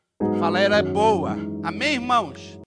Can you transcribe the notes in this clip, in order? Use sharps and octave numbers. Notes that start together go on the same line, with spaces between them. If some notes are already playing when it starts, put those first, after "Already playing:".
G#2 F#3 B3 D#4 G#4
F#2 D#3 F#3 C#4
E3 G#3 D#4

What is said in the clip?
Fala, ela é boa. Amém, irmãos?